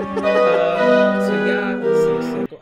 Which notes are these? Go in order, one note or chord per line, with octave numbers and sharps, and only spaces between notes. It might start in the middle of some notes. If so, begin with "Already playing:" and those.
Already playing: G3 C#4
B4 D#5
G3 B3 B4 D#5
G#4 B4
E3 G3 B3 G4 A#4